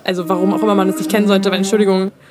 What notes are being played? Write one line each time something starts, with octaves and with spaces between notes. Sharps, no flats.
D#4
G3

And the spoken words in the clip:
also warum auch immer man es nicht kennen sollte, weil Entschuldigung,